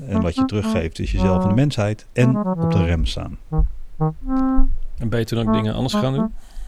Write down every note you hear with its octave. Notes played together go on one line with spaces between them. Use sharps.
A3
C4
A3
F#3
A3
G#3
F#3
E3
D#3
D#3
C4
A3
G#3
A3